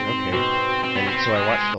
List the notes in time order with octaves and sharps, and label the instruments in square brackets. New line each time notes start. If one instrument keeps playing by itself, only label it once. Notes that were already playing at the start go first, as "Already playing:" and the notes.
Already playing: [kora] G#2 B2 [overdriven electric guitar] C4
[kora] B2 [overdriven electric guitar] C4
[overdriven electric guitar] C4
B3
C4
G#3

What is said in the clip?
okay. And so I watched the